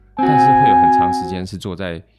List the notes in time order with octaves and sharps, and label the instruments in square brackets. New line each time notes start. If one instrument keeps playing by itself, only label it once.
[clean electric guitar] C4 F#4 [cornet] G#5